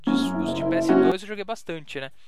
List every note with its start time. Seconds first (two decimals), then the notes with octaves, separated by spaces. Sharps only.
0.07 F#2 C#4
0.34 E4
0.48 F#1
0.62 E4
0.89 F#3 C#4 F#4